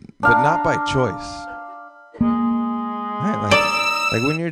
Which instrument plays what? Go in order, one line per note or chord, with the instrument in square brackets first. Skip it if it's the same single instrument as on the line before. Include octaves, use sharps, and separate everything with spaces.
[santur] D4 F5 A#5
[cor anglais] G#3 [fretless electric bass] A#3
[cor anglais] D#4 [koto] D5 [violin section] E6